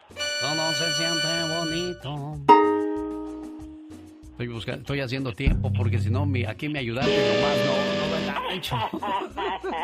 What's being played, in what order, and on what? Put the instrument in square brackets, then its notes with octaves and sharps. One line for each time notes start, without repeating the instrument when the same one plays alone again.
[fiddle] D5 F#6
[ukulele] D#4 G#4 A#5
[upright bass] G2 C3
[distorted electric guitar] G3 B3 [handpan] A#3 D#4 G#4 [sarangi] D5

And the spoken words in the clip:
todo se siente bonito. Estoy buscando, estoy haciendo tiempo porque si no, mi, aquí mi ayudante nomás no, no da el ancho.